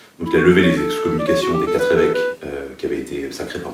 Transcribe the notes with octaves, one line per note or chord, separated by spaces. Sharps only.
E4
F#4
A4
C#5
A4
D5
C#5
F#4
G4
A4
B4
A4
B4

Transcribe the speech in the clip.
Donc il a levé les excommunications des quatre évêques euh, qui avaient été sacrés par